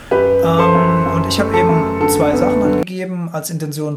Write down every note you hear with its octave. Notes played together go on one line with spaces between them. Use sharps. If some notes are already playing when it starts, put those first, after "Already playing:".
F#2 G4 B4
F#2
A4 C5
F#2
F#2
A3
A4
F#2
D3 A4
B3
D3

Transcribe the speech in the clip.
Ähm, und ich habe eben zwei Sachen angegeben als Intention.